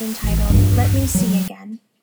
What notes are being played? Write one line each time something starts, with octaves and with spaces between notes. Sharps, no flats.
A1
A#1 E2 G2
F#3